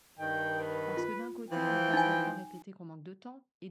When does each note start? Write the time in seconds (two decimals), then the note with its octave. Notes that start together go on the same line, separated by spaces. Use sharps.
0.20 G2 D#3 G5
0.61 B4
0.97 F4
1.51 E3 F3 G5
1.93 D#4 G#5